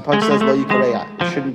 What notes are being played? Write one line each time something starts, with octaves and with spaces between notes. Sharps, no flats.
G#3
A3
G#3
A3
G#3
F3